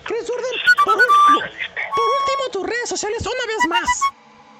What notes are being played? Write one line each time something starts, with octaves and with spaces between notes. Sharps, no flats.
F#6
D6
E6
F#6
D6
C#6
B5
A#5
B5
C#6